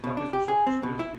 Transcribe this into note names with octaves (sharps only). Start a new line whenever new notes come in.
B2
D4
G4
G#4
C4
B2
E4